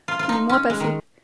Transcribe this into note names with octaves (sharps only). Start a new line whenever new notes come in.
F4
F4
D#4
C#4
G#3
D#3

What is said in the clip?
les mois passés.